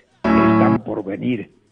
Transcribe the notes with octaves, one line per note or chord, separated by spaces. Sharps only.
A2 F#3 A3 C#4 E4